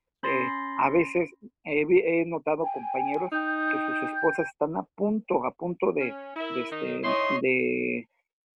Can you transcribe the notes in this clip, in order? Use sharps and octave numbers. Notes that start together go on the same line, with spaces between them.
C#4 B5 C6 A6 A#6 C7
G5 G#5
D#4 G5 G6
C#4
E4 A#4
D#3 D#4
E3 D#4 E4 C#5 D#5 C6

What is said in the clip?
Eh, a veces he, notado compañeros que sus esposas están a punto, a punto de, de, este, de